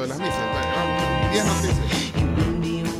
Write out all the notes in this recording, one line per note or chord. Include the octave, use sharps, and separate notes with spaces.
D#4 C5 G5 A#5